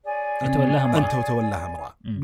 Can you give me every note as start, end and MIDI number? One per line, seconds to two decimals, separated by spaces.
0.04 1.82 68
0.04 1.82 73
0.04 1.82 74
0.04 1.82 80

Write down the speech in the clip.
أن- يتولاها امرأة. أن تتولاها امرأة مم.